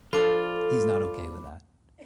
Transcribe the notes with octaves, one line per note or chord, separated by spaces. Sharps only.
F3 D4 F4 A4 B5 D6 F6